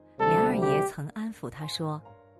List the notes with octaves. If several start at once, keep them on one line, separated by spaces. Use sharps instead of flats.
D2 C3 G3 A4
G4